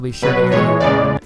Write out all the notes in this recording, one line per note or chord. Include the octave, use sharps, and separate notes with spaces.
B2 F#3 B4
A2 E3 G#3 C#5
E2 C#3 G#3 D5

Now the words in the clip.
be sure to air you on